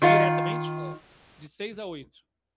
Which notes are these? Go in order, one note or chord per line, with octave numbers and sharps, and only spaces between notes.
D#3 F4 F5 F#5